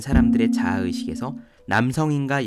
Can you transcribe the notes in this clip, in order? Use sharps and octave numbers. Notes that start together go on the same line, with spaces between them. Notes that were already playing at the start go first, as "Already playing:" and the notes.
A#3 C4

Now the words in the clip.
사람들의 자아의식에서 남성인가